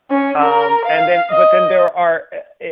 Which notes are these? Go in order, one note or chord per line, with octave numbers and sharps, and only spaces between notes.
C#4
A#4
F5
D#5